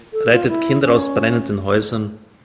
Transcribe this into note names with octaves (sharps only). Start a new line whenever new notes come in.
A4
F4
E4
C#4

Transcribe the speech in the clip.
rettet Kinder aus brennenden Häusern,